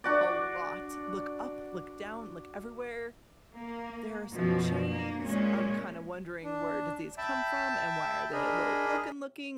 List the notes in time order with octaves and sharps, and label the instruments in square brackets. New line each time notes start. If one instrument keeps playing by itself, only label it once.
[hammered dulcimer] D4 F#4 D5
[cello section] A#3
F#2 B2 F3
A#3
A#2 G#3 C#4
[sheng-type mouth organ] D4
E5 G5 A5 B5
D4 G#4 A#4 D#5 B5